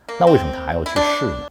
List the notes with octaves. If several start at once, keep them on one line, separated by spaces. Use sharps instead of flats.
A#3
C4
E4
D4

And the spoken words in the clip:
那为什么他还要去试呢？